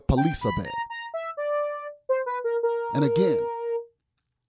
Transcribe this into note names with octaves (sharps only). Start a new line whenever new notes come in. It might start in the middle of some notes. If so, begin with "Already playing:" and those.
G5
B5
A#5
A#5
E5
D5
C5
B4
A#4
A#4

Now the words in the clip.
police are bad. And again,